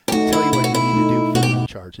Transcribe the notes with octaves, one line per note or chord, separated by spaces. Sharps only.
G4
A3 D#4 F#4
E4
B2 E4
F#4
E4
A3 D#4
B2 F#4
G4